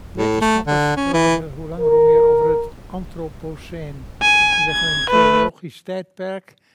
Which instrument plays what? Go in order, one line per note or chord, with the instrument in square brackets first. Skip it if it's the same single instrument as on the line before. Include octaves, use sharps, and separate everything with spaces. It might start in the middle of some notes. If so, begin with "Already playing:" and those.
[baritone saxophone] A2
A3
D3
C#4
E3
[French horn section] A#4
[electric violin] G#5
G#6
A3 B4